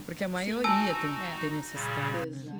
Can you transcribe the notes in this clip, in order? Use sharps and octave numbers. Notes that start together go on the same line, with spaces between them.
D#4 F#4 G#5 A5 E6
A#2 C#3 G3